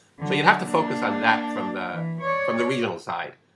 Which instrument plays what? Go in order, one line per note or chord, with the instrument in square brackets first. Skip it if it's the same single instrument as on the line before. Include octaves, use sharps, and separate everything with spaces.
[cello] D3 F#3
A#3 D4
E3
C#5 D5